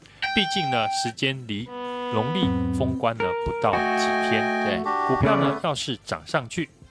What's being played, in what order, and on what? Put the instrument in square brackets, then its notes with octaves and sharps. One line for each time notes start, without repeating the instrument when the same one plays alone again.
[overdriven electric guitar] G5
[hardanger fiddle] B3
[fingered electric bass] E2 G#2 F#3 [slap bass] C4
[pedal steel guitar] A#4
[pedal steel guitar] A3 F#4 [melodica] D#5 G5 G#5
[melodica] D4 F#4 G4
[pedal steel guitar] C#3 C#4 D5 [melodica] A3 B3